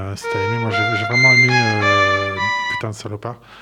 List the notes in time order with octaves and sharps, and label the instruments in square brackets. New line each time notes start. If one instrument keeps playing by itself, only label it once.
[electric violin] A#4
F5
C7
G#5
D5
B5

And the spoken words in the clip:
si t'as aimé, moi j'ai vraiment aimé Putain de salopard.